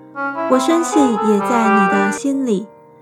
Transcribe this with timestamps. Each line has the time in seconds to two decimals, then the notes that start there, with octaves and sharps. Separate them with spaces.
0.16 C#4
0.36 E4
0.52 C4
0.70 B3
0.92 G#4
1.17 A4
1.39 G3
1.64 G4
1.91 D4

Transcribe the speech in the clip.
我深信也在你的心里。